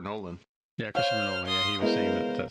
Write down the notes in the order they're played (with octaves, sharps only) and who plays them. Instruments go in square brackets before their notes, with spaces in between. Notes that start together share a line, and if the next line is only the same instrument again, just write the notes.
[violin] C5 F6 [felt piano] C#5 F5
[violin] C6 D#6
[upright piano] G#3 B3 E4 [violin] A#4 C5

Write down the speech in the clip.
Nolan. Yeah, Christopher Nolan. Yeah, he was saying that, that